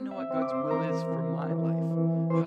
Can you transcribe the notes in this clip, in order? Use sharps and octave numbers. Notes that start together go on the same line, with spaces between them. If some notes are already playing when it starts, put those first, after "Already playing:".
Already playing: C4
E5 E6
C4
D6
C5 C6
E3 A#4 A#5
E3
E3
E3
E3 C5 C6